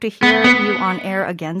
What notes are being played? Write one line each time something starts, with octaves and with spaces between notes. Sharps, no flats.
B3
B3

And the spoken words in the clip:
to hear you on air again